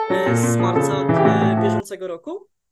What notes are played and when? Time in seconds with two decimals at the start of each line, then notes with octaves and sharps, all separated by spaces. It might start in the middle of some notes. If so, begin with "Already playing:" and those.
Already playing: A4
0.10 F#3
0.26 A#2
0.43 A#2
0.59 F3
0.75 C#3 A4
0.92 C#3
1.09 E3
1.16 G4
1.25 A2 F#4
1.41 A2
1.57 F3